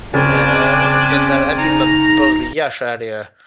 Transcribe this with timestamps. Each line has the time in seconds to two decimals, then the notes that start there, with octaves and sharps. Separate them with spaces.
0.14 C#3 C4 D4 D5 G#5
1.10 C#4
1.58 D#4 A#5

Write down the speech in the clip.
Eh, för när den här filmen börjar så är det ju,